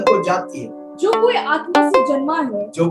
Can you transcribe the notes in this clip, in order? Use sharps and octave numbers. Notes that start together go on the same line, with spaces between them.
C5
A3
D4
C5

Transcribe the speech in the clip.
को जाती है? जो कोई आत्मा से जन्मा है जो